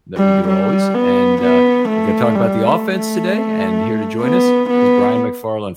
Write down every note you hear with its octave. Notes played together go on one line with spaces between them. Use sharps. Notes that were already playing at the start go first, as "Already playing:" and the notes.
G3
G3
B3
B3
A3
G3
A3
A3
B3
B3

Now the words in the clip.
that we do always. And uh, we're going to talk about the offense today. And here to join us is Brian McFarland